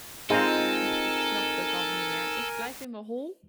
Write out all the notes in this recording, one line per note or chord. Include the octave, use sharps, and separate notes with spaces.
G#3 C4 D#4 F4 A4 A#4 G#5